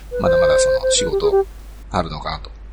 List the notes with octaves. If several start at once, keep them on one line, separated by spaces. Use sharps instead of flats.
B4
C5
C5
B4
G4
G#4
G4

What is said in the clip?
まだまだその仕事あるのかなと